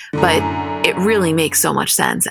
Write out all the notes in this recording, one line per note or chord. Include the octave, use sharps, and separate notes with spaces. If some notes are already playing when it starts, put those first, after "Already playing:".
F#2 A2 D3